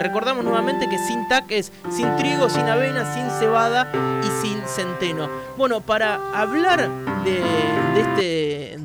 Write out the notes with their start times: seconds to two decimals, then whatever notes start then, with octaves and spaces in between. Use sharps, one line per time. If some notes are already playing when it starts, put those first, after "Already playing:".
Already playing: G3 G5
0.41 F3
0.46 G3 A5
1.84 F3 A5
2.03 D3
2.20 F3
2.54 D3
3.24 G4
3.94 C3 A4
4.64 C5
6.03 G4
6.72 C3
7.07 G2
7.42 A2 F4
7.76 C3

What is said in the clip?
Recordamos nuevamente que sin TAC es sin trigo, sin avena, sin cebada y sin centeno. Bueno, para hablar de, este